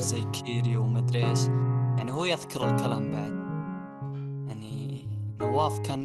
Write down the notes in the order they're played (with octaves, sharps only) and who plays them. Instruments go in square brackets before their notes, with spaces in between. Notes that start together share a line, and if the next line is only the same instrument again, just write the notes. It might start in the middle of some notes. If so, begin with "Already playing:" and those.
Already playing: [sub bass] G#2 [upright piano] C#3 F#3
[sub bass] B2
[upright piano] C#3 F#3
[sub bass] B2 [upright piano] G#3 C#4
[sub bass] C#3
D#3
F#3
D#3
F#3
C#3
C#3
G#2
[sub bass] G#2 [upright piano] D#4 G#4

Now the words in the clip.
زي كيريو ومدري إيش. يعني هو يذكر الكلام بعد. يعني نواف كان